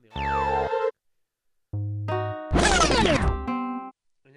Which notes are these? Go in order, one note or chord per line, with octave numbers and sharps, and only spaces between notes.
C#2 A4 A#4 C5 A5
G#2
D#4 F#4
B1 D3 F3 G3
C#2 C4 G4
B3 C4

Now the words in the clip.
digamos, de Elon Musk. En